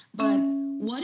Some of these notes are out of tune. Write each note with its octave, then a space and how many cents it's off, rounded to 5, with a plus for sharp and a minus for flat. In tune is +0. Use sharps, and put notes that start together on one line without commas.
C#4 +0 E5 +0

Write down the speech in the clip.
but what